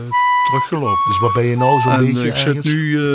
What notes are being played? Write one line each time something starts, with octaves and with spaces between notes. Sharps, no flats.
B5
C#6
A5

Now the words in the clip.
teruggelopen. Dus wat ben je nou zo'n beetje ik zit nu